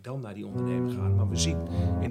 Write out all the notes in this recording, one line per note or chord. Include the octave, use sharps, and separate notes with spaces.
B2
G2
E2
F2 G#2